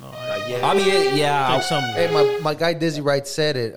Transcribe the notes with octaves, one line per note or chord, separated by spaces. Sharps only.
D#5
G4
F#5
G#4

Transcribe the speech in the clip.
Though. I, ain't yet. I mean, it, yeah, I I- think some. Hey, my, my guy Dizzy Wright said it.